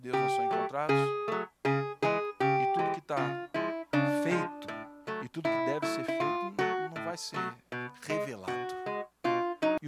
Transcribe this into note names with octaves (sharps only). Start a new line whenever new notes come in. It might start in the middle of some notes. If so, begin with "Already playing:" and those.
C#3 G4
F#3 A3
C#3 G#4
F#3 A3
C#3 G#4
E3 G#3 G#4
C#3 G4
E3 G#3
C#3 F4
F3 G#3 E4
C#3 D4
F3 G#3
A2
F#3 A3
A2 E4
F#3 A3 E4
E4
A2 F4
F#3 A3 F#4
A2
F#3 A3
B2
G#3
B2 F#4
G#3
B2 F4
F#3 D#4